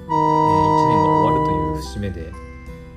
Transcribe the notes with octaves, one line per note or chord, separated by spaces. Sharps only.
D#3 A#5 B5